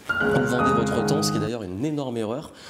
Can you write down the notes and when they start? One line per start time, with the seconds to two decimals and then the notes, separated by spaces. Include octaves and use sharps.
0.09 F6
0.20 C#2 C#3 G#3 F#6
0.59 F2 C#3 G#3 D#6
0.97 G#2 D#3 G#3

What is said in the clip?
vous vendez votre temps, ce qui est d'ailleurs une énorme erreur